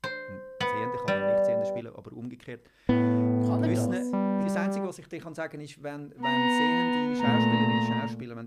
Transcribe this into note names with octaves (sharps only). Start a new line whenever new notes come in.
C5
B3
G3
A2 B3
G3
B3 A#5
A#2 A3 A#5